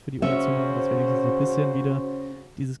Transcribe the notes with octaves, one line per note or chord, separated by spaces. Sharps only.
C#3 C#4 F#4 C5 E5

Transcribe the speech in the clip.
für die Uni zu machen, dass wenigstens so ein bisschen wieder dieses